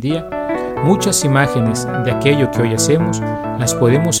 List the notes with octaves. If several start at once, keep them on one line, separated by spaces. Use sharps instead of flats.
F#3 E5
D4 E5
E4
B3 F#4
B2 A4
F#3
D4
B3 D5
E5
B2
F#5
F#3
F#5
A2 E5
D4
A2
E3
A2
D4
A2 E5
E5
E3
D5
E5
A2
E4